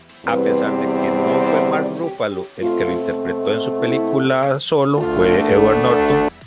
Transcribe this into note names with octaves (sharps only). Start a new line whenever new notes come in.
E2 C3 G3 C4 B4
C5
D5
G4
G4
B2 A3 C4 F4
E4
D2 D3 A3 D4 F4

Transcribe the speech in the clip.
a pesar de que no fue Mark Ruffalo el que lo interpretó en su película solo, fue Edward Norton,